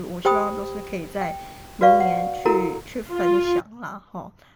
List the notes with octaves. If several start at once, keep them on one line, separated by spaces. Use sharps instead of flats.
G4 C5 G5 B5 D#6
G5
F#4 B4 D5 F5 C#6
F#5
E4 F#4 A4 A#4 A#5
F4